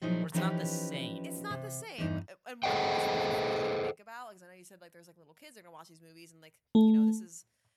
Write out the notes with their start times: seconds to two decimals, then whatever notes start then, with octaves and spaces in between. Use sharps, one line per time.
0.02 A#2 F3 F#3 D#4 E4 G#4
0.34 E3 F3 C#4 D#4 G4 B4
1.50 C3
1.98 E2 G2 E3 D#4
2.63 G#4 A4 C5 D#5 F#5 G5
6.75 A3